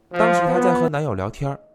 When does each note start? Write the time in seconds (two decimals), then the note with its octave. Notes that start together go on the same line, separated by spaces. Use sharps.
0.12 F3
0.47 B3